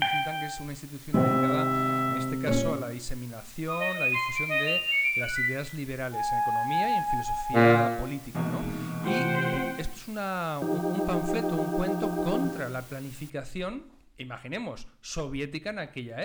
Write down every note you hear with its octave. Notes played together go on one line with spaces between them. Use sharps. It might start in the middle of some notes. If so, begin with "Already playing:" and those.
G5
G#1 C3 C4 E5
A#2 C#4 C#5
D#6
D#5
D#7
C6
D7
D#5
F7
C#7
D7
F#6
B6
G#5
A#2
C2 B2 E3 G#3 A#3 D#4
C3 E3 A3 E4 F4 C5 F#5 G5
F3 D#4 G4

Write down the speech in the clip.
Un think tank es una institución dedicada, en este caso, a la diseminación, la difusión de las ideas liberales en economía y en filosofía política. ¿no? Y eh, esto es un panfleto, un cuento contra la planificación imaginemos, soviética en aquella